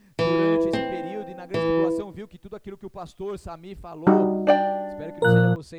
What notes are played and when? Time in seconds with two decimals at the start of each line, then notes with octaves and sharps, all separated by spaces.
0.19 E3
0.73 C4
1.54 E3
4.07 G3 D#4 F#4
4.47 D4 D5 G5
5.22 A#2 F3 A#4 F#6